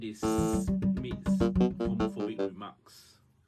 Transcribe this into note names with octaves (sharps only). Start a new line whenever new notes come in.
A2 E3
E3
G3
G3
G3
G#3
G#3
G3
A#2 G3
F#3
B2
F#3
A#2
G3
A2 G3
G#2
G2